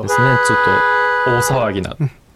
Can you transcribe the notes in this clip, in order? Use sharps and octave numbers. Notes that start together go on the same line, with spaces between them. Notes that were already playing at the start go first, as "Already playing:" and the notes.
G#4 B4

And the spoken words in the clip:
えですね。ちょっと大騒ぎな